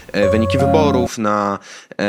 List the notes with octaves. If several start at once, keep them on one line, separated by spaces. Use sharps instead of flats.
F#2 C#5
F3 G#3 C#4 F5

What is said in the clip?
wyniki wyborów, na